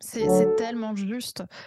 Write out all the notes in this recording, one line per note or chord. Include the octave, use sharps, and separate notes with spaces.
D2 D3 F#3 A4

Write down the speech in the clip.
c'est tellement juste.